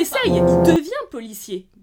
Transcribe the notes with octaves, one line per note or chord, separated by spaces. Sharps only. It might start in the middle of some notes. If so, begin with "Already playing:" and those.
E2 C3 F3